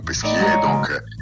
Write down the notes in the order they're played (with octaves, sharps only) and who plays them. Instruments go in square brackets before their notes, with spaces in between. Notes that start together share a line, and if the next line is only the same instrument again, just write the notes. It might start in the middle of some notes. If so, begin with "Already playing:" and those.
[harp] A2 D#4 D5 D#5
F#3 G#3 A#5
C#5
G#2 C#3